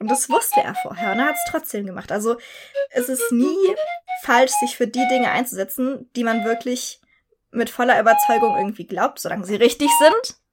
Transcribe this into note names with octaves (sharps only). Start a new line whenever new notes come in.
G#5
A#5
G#5
F#5
F5
C#5
B4
A#4
F#4
F#4
D#5
F5
F#5
A#5
G#5
F#5
F5
G#5
A#5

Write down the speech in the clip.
Und das wusste er vorher und er hat's trotzdem gemacht. Also es ist nie falsch, sich für die Dinge einzusetzen, die man wirklich mit voller Überzeugung irgendwie glaubt, solange sie richtig sind.